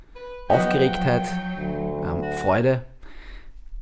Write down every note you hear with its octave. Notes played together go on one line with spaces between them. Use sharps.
B4
F3 F#3 B3 D#4 F#4 G5
D2
F#4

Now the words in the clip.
Aufgeregtheit, ähm, Freude.